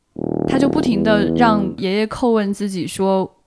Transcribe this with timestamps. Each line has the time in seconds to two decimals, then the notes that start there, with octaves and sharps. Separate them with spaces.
0.16 D#1
0.91 E2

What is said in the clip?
他就不停的让爷爷叩问自己说。